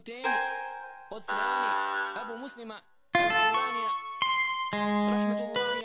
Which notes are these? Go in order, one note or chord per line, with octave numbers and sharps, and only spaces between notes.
A#4 C5 G5 G#5
G2
F4
A4
C#6
C6
G#3
B4